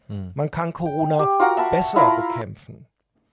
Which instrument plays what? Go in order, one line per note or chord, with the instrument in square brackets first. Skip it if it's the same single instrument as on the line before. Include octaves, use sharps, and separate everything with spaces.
[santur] G5
G4
F4 F#4 A#4 F#5
E5 A5 B5 C#6
E4 F4 A4 A#4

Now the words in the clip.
Mhm. Man kann Corona besser bekämpfen.